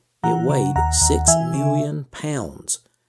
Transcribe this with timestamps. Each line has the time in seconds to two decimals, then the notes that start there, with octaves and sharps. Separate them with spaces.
0.24 E3 F#5 A#5
0.49 C#3
0.76 D#2 F#5 A#5
1.01 D#2
1.27 E3 E5 G#5
1.54 C#3